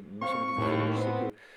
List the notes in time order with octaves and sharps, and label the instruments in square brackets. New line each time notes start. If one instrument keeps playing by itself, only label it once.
[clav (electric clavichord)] C4 F5 [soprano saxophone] C#6
[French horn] D#2 [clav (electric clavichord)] A2
[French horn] B3 [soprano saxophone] C4